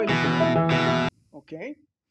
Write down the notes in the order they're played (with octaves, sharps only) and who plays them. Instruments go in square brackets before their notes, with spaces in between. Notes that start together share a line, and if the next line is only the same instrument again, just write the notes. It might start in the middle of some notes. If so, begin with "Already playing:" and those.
Already playing: [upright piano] E4
[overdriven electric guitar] B2 [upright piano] E3
[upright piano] E3
E4
E3
[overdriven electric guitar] B2 [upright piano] E3
[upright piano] E3